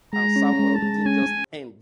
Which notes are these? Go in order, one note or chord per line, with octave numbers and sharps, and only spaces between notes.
G#3 A#5
C#4
A#5
G#3
A5
G#3
C#4 G#5